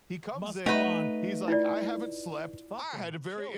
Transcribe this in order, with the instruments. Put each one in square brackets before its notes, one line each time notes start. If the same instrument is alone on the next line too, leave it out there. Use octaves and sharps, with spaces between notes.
[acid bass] A3 [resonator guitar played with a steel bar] D#4 B4 [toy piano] F#5
[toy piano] E4 F4 D5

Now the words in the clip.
He, comes Must in. go on. He's like, I haven't slept. I had a very killer.